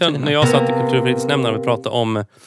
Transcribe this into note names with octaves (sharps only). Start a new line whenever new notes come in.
C3 A#3 B3